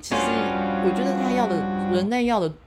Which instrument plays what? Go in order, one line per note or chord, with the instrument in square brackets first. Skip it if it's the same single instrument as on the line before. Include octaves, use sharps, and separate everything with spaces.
[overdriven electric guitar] G2 [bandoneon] F3 F#4 [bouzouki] C#4 F4